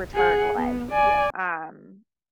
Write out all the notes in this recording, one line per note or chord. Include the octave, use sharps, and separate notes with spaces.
G#4 F#5
B3
D5 G#5